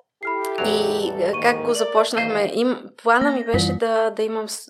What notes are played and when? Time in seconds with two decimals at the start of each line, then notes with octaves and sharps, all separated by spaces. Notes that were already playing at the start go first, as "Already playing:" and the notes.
0.23 E4 G4 A4 B5 F6 C7
0.58 A1 E2 F#3 F7
1.01 G3 A4
1.33 G#2 D#3 A#3 C#6 D#7
1.75 A#4 D5 F#7
2.17 G2 D#3 E3 C5 D#5 F5 C7
3.21 A#3 A#6
3.54 F#2 E3 G3 F4 B6